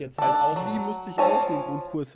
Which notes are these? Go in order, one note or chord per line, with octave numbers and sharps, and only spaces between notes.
D4 A4
F#3
F3 E4 C#5 G#5 A5